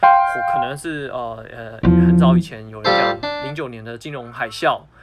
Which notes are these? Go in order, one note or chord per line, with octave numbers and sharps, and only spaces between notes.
F5 G5 C6
E2 F3
G3 F4 G4 A4 C5
D4